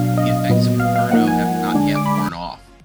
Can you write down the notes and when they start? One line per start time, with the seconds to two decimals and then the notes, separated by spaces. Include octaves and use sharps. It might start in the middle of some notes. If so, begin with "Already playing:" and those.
Already playing: B2 F#3 D4 F5
0.18 D#5
0.49 A#2 F#3 B3
0.80 F5
0.96 F5
1.11 F3 A#3 D#4 F#5
1.27 G#5
1.74 D3 G#3 D4
1.95 D6
2.06 B5